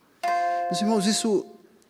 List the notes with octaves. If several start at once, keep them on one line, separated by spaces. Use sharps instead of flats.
F4 C5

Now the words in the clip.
Meus irmãos, isso